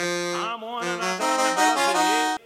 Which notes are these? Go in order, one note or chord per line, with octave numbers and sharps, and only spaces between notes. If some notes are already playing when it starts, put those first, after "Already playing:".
Already playing: F3
F3
F#3
C4 D#4
C4 D#4
D#4 F#4
C#4 F4
F4
D#4 F#4